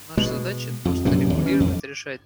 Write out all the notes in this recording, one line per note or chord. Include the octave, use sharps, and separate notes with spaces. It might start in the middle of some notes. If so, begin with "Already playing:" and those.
B2 G#3
F2
A#1 F#2 C3 E3
D#2
E3 C#4
F2